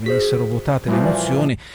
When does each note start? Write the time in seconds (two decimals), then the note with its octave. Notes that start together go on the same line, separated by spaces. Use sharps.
0.06 F#4 G#4 C5 B6
0.88 A#2 E3 F3 G3 F#4
1.05 D5